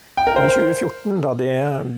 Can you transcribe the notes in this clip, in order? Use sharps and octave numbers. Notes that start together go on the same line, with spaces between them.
G5
A#4
C5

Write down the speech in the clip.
I 2014, da de